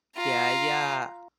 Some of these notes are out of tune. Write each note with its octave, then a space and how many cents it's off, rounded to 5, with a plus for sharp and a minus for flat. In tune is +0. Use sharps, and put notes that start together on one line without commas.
F4 +0 A#5 +0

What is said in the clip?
que haya